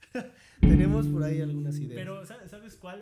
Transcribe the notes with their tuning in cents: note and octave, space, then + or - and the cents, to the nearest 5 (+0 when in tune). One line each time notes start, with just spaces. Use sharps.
D3 +0 E4 +45